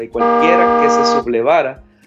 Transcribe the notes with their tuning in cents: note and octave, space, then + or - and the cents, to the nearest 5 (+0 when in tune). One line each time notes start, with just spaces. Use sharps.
A#3 +25 D#4 +0 G4 +45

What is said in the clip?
Y cualquiera que se sublevara